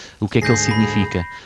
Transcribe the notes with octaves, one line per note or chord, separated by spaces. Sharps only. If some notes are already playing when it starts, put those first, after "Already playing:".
D2 G#2 G#4 G6 A#6 C7
B5 A#6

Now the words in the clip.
o que é que ele significa.